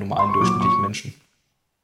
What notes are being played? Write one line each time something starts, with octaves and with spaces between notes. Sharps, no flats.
C6
C#6
A#2 F#3 D6
C#6